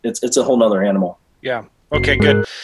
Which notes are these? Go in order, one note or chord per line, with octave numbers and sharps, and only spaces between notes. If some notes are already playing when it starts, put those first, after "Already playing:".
F#1 F#4 C7
G#2 G#3 G#4 A#4 F#6